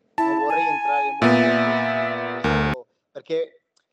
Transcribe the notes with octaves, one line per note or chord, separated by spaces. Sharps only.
E4 A5
G#5
A#2 B3 E5
D2 A#4